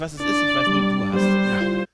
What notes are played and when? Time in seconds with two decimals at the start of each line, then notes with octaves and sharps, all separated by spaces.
0.19 D4 D5
0.67 G3
1.13 G3 C5
1.61 F4